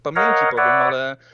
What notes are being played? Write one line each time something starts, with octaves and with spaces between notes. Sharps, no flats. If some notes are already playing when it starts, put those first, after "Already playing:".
A#4 C#5 D#5 F5 F#5
B4 C#5 D5 E5 F#5